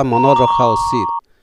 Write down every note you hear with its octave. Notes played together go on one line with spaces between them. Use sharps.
A#5
A#5
D6
C#6